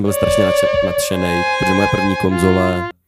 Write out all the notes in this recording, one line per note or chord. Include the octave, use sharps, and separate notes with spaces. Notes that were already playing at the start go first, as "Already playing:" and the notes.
C#5 D5
C5 G#5
F4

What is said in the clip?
byl strašně nadše- nadšený, protože moje první konzole,